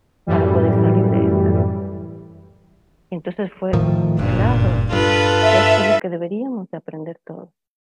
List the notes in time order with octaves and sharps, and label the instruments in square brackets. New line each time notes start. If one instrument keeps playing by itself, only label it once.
[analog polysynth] F#2 A2 E3 G3
[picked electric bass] A2 D#3 F3
[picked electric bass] F#1 G2 [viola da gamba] A#2
[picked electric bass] G2 [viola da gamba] F4 A4 B4
[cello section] E5